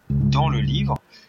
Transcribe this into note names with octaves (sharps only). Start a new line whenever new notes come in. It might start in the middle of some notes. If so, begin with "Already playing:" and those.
C#2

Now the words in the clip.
dans le livre